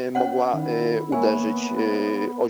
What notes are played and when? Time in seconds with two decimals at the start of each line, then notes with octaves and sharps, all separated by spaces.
0.15 C#4 C#5 F#5
0.54 D#3 E4
1.12 A#3 B3 C#5 E5 G#5